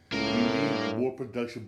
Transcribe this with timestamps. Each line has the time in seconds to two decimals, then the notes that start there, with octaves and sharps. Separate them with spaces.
0.12 C#2 A2 A#3 A#4
0.59 G2